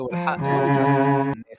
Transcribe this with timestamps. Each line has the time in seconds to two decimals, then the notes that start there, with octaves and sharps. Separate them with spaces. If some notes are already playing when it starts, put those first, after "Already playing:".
0.11 F3
0.40 C#3